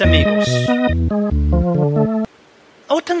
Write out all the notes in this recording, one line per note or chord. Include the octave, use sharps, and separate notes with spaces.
E2 D#5
G#3
B2
B3
E2
G#3
D2
F3
D3
A3